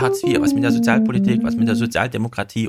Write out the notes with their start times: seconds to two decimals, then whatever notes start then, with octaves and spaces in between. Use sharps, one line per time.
0.01 G4
0.24 F4
0.36 D4
0.46 C#4
0.70 A#3
0.93 A3
1.15 G3
1.27 A3
1.38 A#3
1.61 A#3